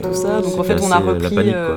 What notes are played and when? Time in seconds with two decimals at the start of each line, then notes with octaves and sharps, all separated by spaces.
0.04 F#3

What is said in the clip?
tout ça. Donc en fait on a repris